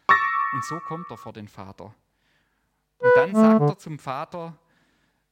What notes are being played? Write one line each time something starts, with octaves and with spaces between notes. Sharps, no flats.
C#6 D6 E6 A6 A#6
B4
A3
D3